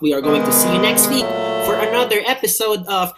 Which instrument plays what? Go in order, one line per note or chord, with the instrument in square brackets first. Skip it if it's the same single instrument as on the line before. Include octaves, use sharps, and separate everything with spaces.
[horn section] C3 D#3 G#3 B3
A#2 F#3 A3